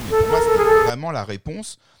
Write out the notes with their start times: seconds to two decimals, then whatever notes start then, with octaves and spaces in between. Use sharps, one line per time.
0.11 A4
0.28 A#4
0.46 A4
0.58 G#4
0.65 A4